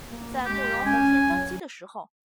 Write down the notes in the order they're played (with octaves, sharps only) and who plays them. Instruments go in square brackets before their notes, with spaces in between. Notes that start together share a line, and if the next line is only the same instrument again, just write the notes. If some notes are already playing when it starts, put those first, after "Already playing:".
[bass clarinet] A#3
[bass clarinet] G#3 [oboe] G4
[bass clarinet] C#4 [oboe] G#5
[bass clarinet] F#3